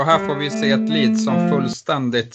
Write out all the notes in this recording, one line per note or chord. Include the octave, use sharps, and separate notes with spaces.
G3
A3
A3
F3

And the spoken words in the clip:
och här får vi se ett Leeds som fullständigt